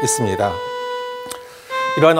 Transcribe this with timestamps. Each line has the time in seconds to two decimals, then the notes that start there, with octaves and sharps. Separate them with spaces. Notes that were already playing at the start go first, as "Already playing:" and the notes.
Already playing: A4
0.41 B4
1.70 C5